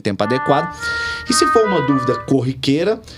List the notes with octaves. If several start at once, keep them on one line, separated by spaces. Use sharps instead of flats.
D4
A#4
D#4
B4
D5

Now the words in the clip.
em tempo adequado. E se for uma dúvida corriqueira,